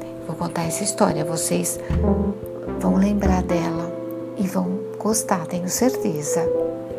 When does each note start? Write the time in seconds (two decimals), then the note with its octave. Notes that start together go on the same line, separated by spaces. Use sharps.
1.90 D#2 F3
2.04 G3 G#3
2.67 C2 C3 G3
3.25 D2
3.50 E4 C#6
5.82 G#4
6.27 B4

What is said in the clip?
Vou contar essa história. Vocês vão lembrar dela e vão gostar, tenho certeza.